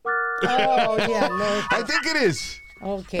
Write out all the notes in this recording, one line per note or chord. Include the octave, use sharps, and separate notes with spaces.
A#4 F#5 D6 F6 F#6 A6
A#4 D#5
A#4 D5 B5
C#6 D#6 A6
F#6 A#6 B6
C#7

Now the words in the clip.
Oh, yeah, no. I think it is. Okay.